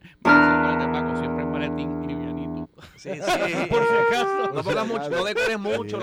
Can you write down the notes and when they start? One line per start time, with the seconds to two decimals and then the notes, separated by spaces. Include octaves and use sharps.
0.25 E2 D4 A#4 B4 F6
3.73 A#4
4.17 G4